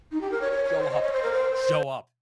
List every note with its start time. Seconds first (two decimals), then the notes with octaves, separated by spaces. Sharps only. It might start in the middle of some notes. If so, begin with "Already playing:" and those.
0.12 D#4
0.21 G4
0.31 A#4
0.41 C#5
0.52 C#5
0.64 C#5
0.79 C5
0.92 D#5
1.03 C#5
1.13 C5
1.23 A#4
1.32 C5
1.52 C5